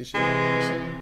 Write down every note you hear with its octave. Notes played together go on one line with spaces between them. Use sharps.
C3 E3 G#3